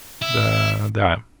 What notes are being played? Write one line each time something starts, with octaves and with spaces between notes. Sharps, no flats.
E4